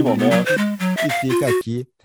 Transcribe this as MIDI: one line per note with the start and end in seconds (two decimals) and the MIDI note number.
0.06 0.15 60
0.19 0.28 59
0.31 0.44 54
0.46 0.57 72
0.58 0.74 56
0.79 0.96 54
0.97 1.05 76
1.09 1.22 77
1.30 1.40 65
1.46 1.58 66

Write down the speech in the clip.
um momento. link. E fica aqui